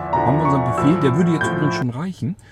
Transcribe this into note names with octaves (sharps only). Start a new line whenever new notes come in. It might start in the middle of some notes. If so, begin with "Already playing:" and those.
Already playing: E2 D3 F3 E5
E2 D3 F3 A#5
C#6
A2 F3 E6
A2 F3 G6